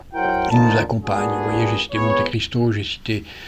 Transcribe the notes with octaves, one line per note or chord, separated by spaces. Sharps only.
F#3 E4 A#4 C5 F#5 G5
A#2 D3 F3 D#4 A5
A#2 G3 B3 D4 F#4 G#4
B3 F4 G#4 B4 C#5